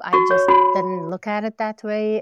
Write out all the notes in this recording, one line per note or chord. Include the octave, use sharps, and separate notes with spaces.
F#4 C#6
C#5
F#4 B5